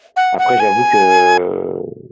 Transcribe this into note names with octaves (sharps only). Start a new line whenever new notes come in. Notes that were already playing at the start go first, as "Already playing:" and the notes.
F#5
F#5
G#5